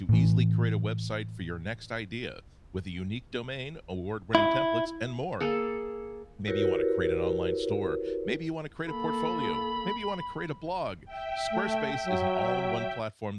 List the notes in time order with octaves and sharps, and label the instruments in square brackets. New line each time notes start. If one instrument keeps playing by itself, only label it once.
[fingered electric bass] A2 E3
[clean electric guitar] E4
[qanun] A#3 G#4 A4
[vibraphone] E4 F#4 G4 A#4 B4 C#5
[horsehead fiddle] A#3 A4 [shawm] B5
[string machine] E5 G5
[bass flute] A3
F#3